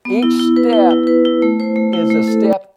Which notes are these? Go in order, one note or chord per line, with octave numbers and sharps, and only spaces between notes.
B3
E4
E4
B4
E4
E4
B4
E4
A3
C5
A3
E4
A3
A4